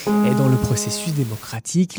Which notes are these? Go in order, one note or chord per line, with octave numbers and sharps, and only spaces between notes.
G#3